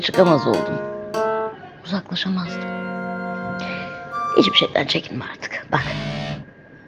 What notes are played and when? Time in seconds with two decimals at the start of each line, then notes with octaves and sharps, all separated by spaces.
0.14 A#3
0.26 F4
0.54 G#3
1.14 A3
2.46 F#3 A#3 C5 F5 F6
4.12 D6
5.80 G#1 D2